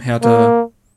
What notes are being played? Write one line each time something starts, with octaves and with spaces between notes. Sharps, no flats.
A#3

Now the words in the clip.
härter